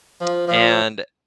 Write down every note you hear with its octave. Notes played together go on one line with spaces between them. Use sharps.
F3
F3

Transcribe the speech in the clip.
and